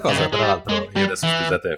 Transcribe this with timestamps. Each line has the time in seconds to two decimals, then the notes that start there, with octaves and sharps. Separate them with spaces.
0.09 C#3
0.16 D#3
0.33 G#3
0.43 G3
0.69 G#3
0.96 G3
1.23 E3